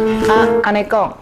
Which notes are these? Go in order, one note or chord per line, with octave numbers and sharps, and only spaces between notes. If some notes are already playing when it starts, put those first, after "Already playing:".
Already playing: A3
A3
A#3